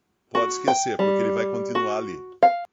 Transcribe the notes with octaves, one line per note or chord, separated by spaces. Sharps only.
F#4
G5
G3
F#4
F5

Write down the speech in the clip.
pode esquecer, porque ele vai continuar ali.